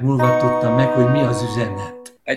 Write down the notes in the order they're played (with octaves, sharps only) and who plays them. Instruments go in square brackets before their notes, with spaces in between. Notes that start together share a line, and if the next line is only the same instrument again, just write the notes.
[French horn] B3 [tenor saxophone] D#4 [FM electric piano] A#5 C#6